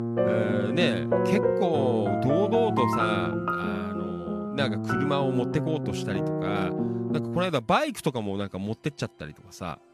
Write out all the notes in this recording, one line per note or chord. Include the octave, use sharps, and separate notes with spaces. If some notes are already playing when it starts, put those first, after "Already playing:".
Already playing: A#2
F#3 C5 D5
A#2
A#2
F#3 B4 C#5
B4
F#3 A#4 C5
A2 A4 B4
A2 D#5 F5
D5 E5
F#3
E5 F#5
A2
A#5 C6
E6
F3 D#6 F6
F3
D#6 F6
G#3
F3
G#3
A2
F#3 E6 F#6
C3
C3
F#3
D#3
F#3
A#2
A#2